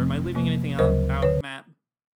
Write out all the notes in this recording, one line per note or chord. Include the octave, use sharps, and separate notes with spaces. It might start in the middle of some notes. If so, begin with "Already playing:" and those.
Already playing: F2 C3 F3 A3 C4
C3 F3 A#3
D2 C#3 F#3 A#4 C5
D3 B4 C#5